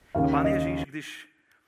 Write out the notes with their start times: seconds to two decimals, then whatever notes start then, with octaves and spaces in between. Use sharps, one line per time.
0.15 D#2 C#3 F5
0.44 D#5